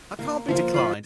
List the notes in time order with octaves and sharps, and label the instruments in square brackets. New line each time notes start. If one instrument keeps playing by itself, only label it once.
[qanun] A#3
F3 A#3
F4 B5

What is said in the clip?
I can't be declined.